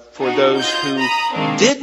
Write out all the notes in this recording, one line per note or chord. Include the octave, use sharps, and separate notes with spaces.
D4 D#4 F#4
F4 D#5 G6
A#5 B5 D#6
D#3 G#3 A#3 C4 D4